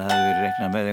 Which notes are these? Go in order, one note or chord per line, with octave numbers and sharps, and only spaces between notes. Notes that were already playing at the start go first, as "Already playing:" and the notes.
F#5 A5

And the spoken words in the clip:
það hefur verið reknað með